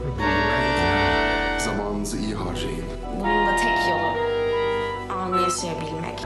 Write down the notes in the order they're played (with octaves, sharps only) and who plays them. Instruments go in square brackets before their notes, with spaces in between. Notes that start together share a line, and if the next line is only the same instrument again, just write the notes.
[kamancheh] A3 D4 [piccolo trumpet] C#5 [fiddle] A#5
[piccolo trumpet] F#5
[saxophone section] C#4 D#4 F4 [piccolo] A#5
[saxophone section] D#3 G#4 A#4
[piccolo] B5
[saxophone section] F3 [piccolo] E6